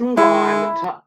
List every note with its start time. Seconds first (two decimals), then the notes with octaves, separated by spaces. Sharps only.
0.17 G#3 E4